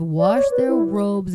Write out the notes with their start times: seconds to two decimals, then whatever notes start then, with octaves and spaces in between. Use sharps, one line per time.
0.19 D5
0.35 C#5
0.51 B4
0.68 E4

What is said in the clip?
washed their robes